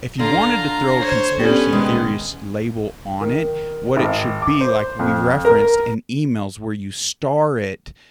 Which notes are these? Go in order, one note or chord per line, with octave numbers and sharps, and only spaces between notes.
D3 F4 A#5
C5 C#5
B3 C#4 D4 G4 A4
B2 D#3 G#3
D#3
G#1
D6
C5
F2
A#4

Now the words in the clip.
If you wanted to throw a conspiracy theorist label on it, what it should be, like we referenced in emails, where you star it